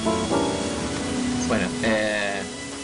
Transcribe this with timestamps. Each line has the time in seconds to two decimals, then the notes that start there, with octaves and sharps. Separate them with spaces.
0.04 F#2 A3 E4 F4
0.30 E3 G3 C#4 D4 A#4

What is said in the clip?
Bueno, eh,